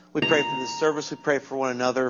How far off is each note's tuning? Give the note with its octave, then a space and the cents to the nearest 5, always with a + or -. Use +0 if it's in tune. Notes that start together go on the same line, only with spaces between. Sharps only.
A#5 -5